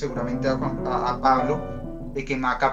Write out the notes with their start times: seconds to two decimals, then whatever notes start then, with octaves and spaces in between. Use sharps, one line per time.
0.10 C5
0.16 D2 B4 D5
0.32 C3
0.46 D2
0.62 E3
0.78 F#3
0.93 E2
1.08 E1
1.23 C3
1.38 G1 D5 F#5
1.53 F#2
1.69 G1
1.84 E3
2.00 G1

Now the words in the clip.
seguramente a, a, Pablo, de que Maca,